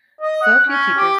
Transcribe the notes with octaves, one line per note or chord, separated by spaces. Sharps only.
D#5
F#5
C#4
G4